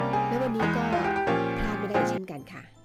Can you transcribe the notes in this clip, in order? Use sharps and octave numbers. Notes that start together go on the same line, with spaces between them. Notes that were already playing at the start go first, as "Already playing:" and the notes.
Already playing: C3 G3 A#3 C#4
G#4
E2 E3 G#3
F4
G4
G4
A#2 F3 A#3 C#4
A#2 F3 G#3 C4 G#4